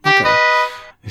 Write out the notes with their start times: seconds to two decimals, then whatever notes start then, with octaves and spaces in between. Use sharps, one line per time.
0.05 G4
0.25 B4 D#5